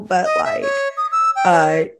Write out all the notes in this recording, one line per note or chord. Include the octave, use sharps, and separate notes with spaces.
D#5
E5
C#5
D#6
E6
G5
C#5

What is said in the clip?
But like, uh,